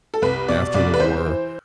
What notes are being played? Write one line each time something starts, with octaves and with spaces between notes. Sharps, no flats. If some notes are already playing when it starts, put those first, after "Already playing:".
A4
C2 B4
B2 D5
C2 D5
B4
E3 C5
E3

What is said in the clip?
After the war,